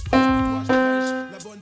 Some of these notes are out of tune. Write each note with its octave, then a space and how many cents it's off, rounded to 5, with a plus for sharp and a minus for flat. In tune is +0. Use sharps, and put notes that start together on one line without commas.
C4 +5
C4 -20